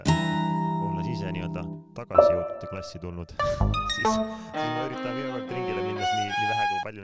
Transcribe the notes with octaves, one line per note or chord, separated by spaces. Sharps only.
G2 E3 A#5
D5 E6
D5
G#1
D#6
A#6
A3
D#3
C4
F#3
F#5
G#5